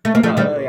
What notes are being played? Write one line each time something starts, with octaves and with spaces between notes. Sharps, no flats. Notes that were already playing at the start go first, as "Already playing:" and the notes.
A3
A#3
F3 A3
D#3 G3